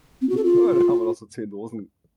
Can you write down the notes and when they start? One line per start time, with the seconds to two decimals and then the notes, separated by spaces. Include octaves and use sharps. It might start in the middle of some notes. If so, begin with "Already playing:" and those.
0.21 C4
0.29 F#4
0.36 A4
0.44 F4